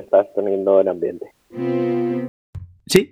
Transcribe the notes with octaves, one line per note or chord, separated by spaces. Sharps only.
C3 B3 C4 F4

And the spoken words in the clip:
estás poniendo en ambiente. Sí,